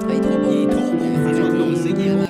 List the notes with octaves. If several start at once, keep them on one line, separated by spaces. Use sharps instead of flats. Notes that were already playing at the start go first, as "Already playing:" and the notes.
Already playing: G3 A3
C4
D4
C4
B3
E3
D3
F3
E3
E3
G3
G3